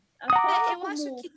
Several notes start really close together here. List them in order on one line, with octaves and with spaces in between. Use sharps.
D#6 F#5 A#5 D6